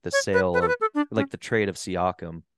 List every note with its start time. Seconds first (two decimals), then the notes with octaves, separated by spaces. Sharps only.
0.13 C#5
0.33 B4
0.54 B4
0.62 A4
0.68 B4
0.81 A4
0.95 D4
1.16 C#4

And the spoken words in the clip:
the sale of like the trade of Siakam.